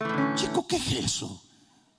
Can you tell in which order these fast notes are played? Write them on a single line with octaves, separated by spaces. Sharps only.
A3 E3 A2 D3 C#4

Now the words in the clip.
Chico, ¿qué es eso?